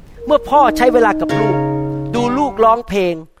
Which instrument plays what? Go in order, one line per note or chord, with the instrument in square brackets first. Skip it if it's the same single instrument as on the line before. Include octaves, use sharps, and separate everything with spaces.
[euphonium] A#4
D#4
[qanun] C#3 A#4 C#5
G3